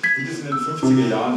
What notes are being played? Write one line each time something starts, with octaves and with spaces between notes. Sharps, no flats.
G#6 B6
E6
C3